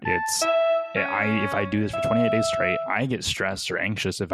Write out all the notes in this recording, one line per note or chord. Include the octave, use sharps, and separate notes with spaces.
A5
E5
C#4
E5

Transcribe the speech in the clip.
It's I if I do this for 28 days straight, I get stressed or anxious if